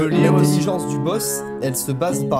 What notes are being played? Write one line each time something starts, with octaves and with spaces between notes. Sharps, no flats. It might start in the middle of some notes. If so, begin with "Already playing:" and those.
D3 G#3 C#4 F4
D3
C#3
B2
C#3 G#3 C#4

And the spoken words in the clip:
l'intelligence du boss, elle se base par